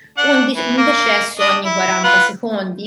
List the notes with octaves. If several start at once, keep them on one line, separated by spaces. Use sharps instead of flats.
D4 F#5
E3
A#3
D4 D#5
E4
F4 B4 F#5